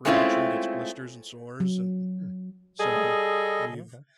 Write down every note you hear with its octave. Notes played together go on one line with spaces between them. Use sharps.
G#3 A3 C4 C#4 E4 F4
F#3
G3 G#4 A4 D#5